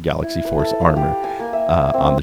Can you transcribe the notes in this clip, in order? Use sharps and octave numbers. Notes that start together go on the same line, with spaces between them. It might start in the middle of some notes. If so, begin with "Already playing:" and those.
E4
B4
A4
F5
G4
G#5
A#3
E5
C4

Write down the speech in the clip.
Galaxy Force armor uh, on the